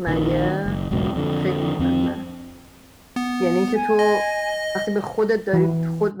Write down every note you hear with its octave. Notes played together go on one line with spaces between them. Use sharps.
A#1 D#3 F3
F#1
E1 C#2 F#2 B2
F2 D3
F2 C4
B3
G#5
D#5
E3